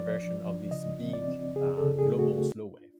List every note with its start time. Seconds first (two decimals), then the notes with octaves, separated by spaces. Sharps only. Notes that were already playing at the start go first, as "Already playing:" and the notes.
Already playing: F3 D5
0.15 F3
0.43 F3
0.71 C#3 D#5
1.00 C4
1.13 D5
1.28 C4
1.56 C#3 G#4
1.77 A4
1.84 C#3
1.98 G#4
2.12 A3
2.19 F#4